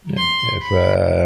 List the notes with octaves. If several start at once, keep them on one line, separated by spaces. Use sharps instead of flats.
C6
B5